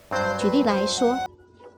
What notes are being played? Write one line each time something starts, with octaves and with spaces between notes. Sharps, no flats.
G2 F#3 C4 C5
B4
C5
F#5